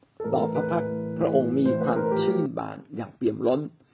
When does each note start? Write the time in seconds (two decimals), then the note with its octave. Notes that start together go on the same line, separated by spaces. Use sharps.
0.20 A4
0.24 A2 E3 A#4
0.40 B4
0.55 B4
0.72 A2 E3
1.18 A2 E3
1.65 A2 E3 C5
1.81 B4
1.96 A#4
2.11 A2 F3 G4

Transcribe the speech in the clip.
ต่อพระพักพระองค์มีความชื่นบานอย่างเปี่ยมล้น